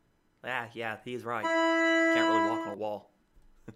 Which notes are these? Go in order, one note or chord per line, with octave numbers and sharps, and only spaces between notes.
E4 B5